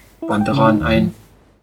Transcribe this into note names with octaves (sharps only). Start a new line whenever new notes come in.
E4
G5
C#3
D#4
D#2
F3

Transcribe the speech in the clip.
wandte Rahn ein.